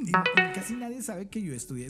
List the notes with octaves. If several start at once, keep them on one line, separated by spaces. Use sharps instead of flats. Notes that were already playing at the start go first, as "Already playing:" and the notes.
F#3
B4
F#4